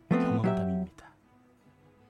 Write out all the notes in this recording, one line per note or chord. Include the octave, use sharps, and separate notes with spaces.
F3 A3 B3 C4
F#3 G4 E5